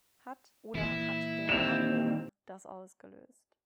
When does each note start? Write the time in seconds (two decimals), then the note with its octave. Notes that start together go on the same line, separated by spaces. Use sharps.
0.75 A#2 E3 E4
1.49 D#2 C4 E7 F7